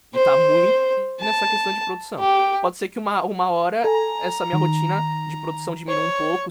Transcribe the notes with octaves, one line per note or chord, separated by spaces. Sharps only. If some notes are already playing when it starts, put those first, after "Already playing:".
C5
A5
G4
A4 G#5 A#5
D#3
C5 C#5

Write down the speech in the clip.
E tá muito nessa questão de produção. Pode ser que uma, uma hora essa minha rotina de produção diminua um pouco.